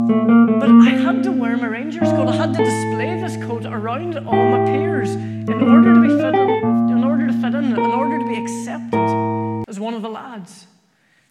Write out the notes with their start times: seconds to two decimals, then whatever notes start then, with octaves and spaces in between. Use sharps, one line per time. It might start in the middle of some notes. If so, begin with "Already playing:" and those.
Already playing: A#2
0.09 A3
0.29 A#3
0.48 A3
0.67 A#3
0.87 C4
2.01 A2 D#4
2.59 A4
4.32 A2 G4
5.48 A3
5.61 C4
5.66 A#3
5.86 A#3
6.05 D4
6.20 D#4
6.34 G4
6.48 A4
6.63 A#2
7.78 A#4
8.93 A2 A#4